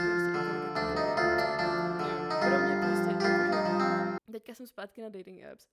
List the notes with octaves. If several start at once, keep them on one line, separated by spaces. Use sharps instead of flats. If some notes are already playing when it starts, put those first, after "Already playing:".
Already playing: F3 F4
D3
D2 D4
D#4
D2 F4
D4
F3 D4
D3
D#4
G2 F4
F3
G4
G2 F4
D#4
F3
C4